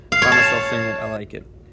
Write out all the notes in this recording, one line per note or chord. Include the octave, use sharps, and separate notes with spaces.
F5
C#5
A5